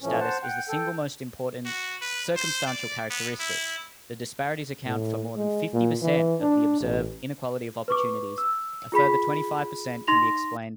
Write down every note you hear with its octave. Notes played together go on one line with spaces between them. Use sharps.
A2 E3 F3 C#4
C5 F#5 A5
F#5 G5
A4 G5
F#4
B4
C5
D5
B3
E4
A2
G#3
A#2
E3
D4
A1
B4 C#6 D6
E6
F4 G#4 B5 B6
D#4 C6 A#6 F7